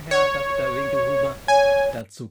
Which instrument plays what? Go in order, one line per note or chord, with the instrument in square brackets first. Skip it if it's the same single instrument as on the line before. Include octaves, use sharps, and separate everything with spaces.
[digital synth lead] C#5
[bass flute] C#5 [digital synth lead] G#5